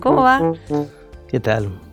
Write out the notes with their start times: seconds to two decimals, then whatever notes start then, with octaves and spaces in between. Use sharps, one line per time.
0.09 D3
0.39 E3
0.70 D3